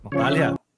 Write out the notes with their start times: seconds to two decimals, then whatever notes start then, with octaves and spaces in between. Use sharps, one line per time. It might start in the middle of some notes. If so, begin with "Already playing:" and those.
0.12 C#3 F3 C#4 C#5
0.28 E5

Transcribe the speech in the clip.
Nostalgia.